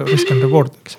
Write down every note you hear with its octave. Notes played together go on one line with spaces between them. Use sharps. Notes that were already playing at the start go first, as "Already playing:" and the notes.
G4
F4
G4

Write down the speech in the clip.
risk and reward, eks